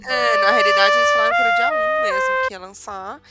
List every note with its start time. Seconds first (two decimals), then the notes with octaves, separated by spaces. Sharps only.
0.12 D5
1.31 F5
1.71 D#5
2.11 C5